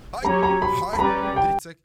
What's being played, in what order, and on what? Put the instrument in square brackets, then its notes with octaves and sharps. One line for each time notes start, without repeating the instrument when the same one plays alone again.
[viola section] F#3 C#4 G4 C#5 [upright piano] A#5
[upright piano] A#5
B5
B5
[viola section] G3 C#4 G4 B4 D5 [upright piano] A#5
[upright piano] G5